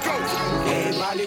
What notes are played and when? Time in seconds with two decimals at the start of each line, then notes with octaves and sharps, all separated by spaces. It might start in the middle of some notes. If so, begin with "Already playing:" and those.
Already playing: C#4
0.09 F#4
0.23 A4
0.37 C#5
0.46 F#3
0.52 C#3 E3 E4
0.66 C#3 E3 G#3
0.81 G#3